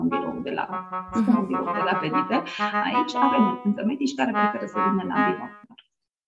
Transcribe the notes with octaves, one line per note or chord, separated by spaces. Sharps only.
C#4
F#3
F#3
F#3
F3
F#3
F3
G#3
F#3
F#3
F#3
F3
G#3
G#3
B3
B3
G#3
F#3
G#3